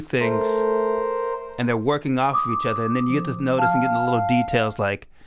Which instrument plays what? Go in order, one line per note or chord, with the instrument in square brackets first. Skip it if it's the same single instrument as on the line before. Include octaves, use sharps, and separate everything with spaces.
[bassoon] A3 [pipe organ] A#4 C5
[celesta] D6 D#6
[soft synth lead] F3
[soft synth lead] F5 [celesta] A5 F6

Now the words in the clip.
things and they're working off of each other, and then you get to notice and get the little details like